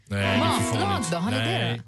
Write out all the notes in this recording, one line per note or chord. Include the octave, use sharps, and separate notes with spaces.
B3 E4 F#4 A4 A#4 F5
F#4 C5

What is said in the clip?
Nej, det är för Matlag då, har ni nej, det då?